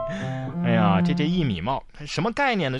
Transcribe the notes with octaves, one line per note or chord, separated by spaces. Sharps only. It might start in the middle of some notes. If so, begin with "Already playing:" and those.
C3
F3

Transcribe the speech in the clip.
哎呀，这这一米帽什么概念呢？